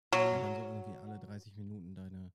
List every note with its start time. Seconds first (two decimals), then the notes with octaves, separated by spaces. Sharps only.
0.12 F#3